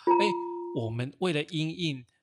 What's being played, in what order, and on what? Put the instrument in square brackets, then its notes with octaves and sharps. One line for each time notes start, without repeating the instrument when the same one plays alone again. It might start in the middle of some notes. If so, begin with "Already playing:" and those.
[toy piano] F4 A#5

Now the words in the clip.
哎，我们为了因应